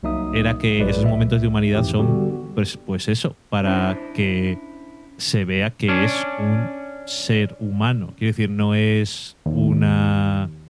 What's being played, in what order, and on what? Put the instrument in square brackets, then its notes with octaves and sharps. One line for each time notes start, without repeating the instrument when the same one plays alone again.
[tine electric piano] C2 F#3 A#3 D#4 E5 D#6
A#1 A#2 F#3 G#3 B4 D5
C2 E5
F2 G#2 E3 G4
D3 G3 B3 F#4 G4
[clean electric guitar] C#4 D4 E4 C5 D#5
C#4 D4
[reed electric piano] D#2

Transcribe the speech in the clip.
era que esos momentos de humanidad son, pues, pues eso, para que se vea que es un ser humano. Quiero decir, no es una.